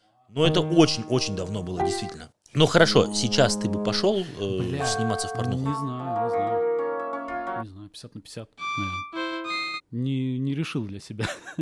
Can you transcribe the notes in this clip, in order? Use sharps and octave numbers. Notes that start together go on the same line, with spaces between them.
D#3
F4 G4
G#2 G#3
A4 F5 F#5 C#6 G6
A3
F3
A#3
D#3
A#3
C#4
E5
C#4
F4
F#3
D6
E4 C5
D#6 C7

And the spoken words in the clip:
Но это очень-очень давно было, действительно. Ну, хорошо, сейчас ты бы пошел э, Бля, сниматься в порнуху? Не знаю, не знаю. Не знаю, 50 на 50, наверное. Не, не решил для себя.